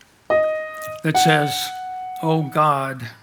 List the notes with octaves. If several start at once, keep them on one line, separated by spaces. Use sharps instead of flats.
D#5
F#5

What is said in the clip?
that says, O God,